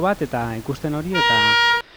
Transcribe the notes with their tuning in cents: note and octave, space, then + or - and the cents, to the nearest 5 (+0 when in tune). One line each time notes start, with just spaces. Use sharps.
A#4 +25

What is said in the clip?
bat eta ikusten hori eta